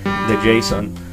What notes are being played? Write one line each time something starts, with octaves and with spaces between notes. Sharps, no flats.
G3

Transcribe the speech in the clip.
de Jason.